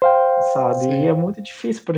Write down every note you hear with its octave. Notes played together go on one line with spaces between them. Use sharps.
C5 F5 G5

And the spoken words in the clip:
sabe? Sim. E é muito difícil para